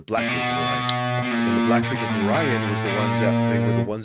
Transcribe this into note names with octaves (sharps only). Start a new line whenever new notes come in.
A#2
B2
B2
A#2
A#2
A#2
A2
G#2
A2
A#2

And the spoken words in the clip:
Black League of Orion. Black League. And the Black League of Orion was the ones that they were the ones